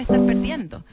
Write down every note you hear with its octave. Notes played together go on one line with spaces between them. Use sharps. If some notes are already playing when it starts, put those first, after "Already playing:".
G3 B3